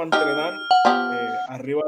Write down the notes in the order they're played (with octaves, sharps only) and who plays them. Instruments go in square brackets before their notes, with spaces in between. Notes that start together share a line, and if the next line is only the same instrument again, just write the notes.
[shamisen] D#4 G4 [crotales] F6
[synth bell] F#5
[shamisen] F3 B3 G4